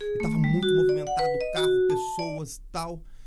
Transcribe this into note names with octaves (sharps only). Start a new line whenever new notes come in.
G#4
A3
G3
F#4
D5
F#5
B4
D#5
F#4
A5
D5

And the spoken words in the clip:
E tava muito movimentado, carro, pessoas, tal.